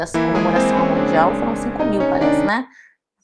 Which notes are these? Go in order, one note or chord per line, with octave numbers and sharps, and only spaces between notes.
E3 A#3 E4
G#3 G#4
A#3 C4 C5
C#4 C#5
C#3 D4 D5
A#3
C3 D#4 D#5
C#4 C#5
D#3 D4 D5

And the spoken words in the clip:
comemoração ao Mundial foram 5 mil, parece, né?